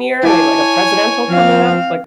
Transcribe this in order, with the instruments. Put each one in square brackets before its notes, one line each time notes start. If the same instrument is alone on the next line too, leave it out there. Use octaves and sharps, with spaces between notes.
[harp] E4 D5 A5 [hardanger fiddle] C#5 G#5
[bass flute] F3 [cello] C4 F5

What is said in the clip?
year and we have like a presidential coming up, like